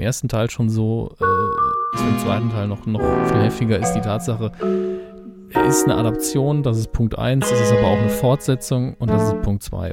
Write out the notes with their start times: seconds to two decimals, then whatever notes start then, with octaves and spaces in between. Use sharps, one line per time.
1.22 A#4 C#6 F#6
1.58 D6
1.93 B2 G#3 F4
2.98 A1 B2 E3 G4
3.82 F3 B4 F5 F#5
4.60 G3 F#4 A4
5.55 C#4 D#4 F#4 A#4
7.42 G#3 B4 C6
9.08 F3 A3 D4